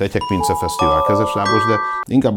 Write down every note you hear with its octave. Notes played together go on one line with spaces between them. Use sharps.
B5
A4 G#5
C#5 F#5 A5 C6 D6
C5 D5
F#4 C#6 D6 G6 B6